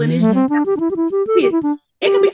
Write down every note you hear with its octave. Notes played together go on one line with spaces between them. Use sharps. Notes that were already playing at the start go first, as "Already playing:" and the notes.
A3
C4
D4
G4
D4
E4
G4
E4
G4
A4
G4
E4
D4
G4